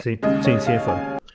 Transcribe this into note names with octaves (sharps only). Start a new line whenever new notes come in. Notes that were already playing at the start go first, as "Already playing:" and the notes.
D#2 C#3 G#3 D#5
C#5
F5
G#5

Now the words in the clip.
Sim, sim, sim, é fora.